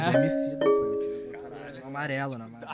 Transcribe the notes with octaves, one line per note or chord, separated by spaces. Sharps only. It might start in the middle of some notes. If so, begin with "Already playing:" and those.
C#4 C#5 D#5
E4 G#4 D5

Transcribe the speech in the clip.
pô, do Emicida, pô. Emicida botou lá no amarelo, na amarelo.